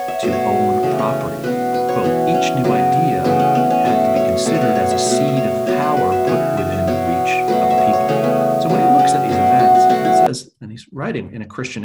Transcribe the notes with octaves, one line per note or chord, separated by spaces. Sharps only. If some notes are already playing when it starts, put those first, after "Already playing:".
Already playing: B3 C#5
E5
B2 F#3 A3 E5
C#5
C#3 E3 A3
C#4
B2 B3 B4
B4
C#5
E3 B3
C#4
C#3 F#3 B3
C#3 E3 A3 B3
C#4
B3
C#4
B2 A3 E5
C#5
B2 A3 A4
C#5
B4
C#5
E5
B2 A3
E5
C#5
B2 F#3 B3 C#5
B4
B4
E5
C#3 E3 B3 C#5
E5
E5
B2 B3 C#5
B2 F#3 A3 B4
E5
C#5
C#5
C#3 E3 A3 C#4
B3
C#3 F#3 B3
C#4
B2 F#3 A3
F#4
F#4
B2 F#3 A3 F#4
E4